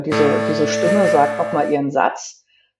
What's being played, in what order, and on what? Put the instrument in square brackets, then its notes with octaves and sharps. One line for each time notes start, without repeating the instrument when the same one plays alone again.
[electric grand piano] A2 A3 [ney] D5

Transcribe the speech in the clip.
diese, diese Stimme sagt nochmal ihren Satz.